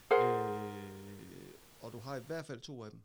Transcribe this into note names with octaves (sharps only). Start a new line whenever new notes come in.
G#4 A#4 C5 F#5